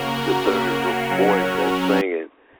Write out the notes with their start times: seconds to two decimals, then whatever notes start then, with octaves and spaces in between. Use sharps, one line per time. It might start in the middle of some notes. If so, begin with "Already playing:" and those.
Already playing: C#3 A#3 F#4 A#4
1.09 F#3 C#4 F#4 A#4